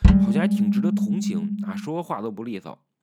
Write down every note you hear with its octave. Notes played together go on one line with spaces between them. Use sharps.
G3 G#3